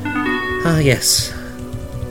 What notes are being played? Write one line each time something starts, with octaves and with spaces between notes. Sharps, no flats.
D4
B3
F#4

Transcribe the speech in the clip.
Ah, yes.